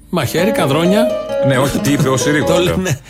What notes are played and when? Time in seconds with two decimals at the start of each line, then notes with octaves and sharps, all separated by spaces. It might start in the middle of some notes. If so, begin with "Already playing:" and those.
0.22 G2
0.38 C#4
0.57 D#3
0.71 C4
0.85 D#5
1.10 D5
1.29 C#4
1.54 A#3
1.78 G#3
1.97 G#2
2.21 B4
2.41 C#4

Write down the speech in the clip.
Μαχαίρι, καδρόνια. Ναι, όχι, τι είπε ο Συρίγος.